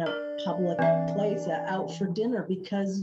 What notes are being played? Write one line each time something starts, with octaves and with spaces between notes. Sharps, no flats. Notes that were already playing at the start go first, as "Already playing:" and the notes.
D4 A#4
E3 C4 E5